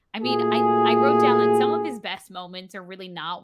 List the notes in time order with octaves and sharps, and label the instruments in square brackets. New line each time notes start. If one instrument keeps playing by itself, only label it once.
[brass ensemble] A#2 A3 F4 F#4 G#4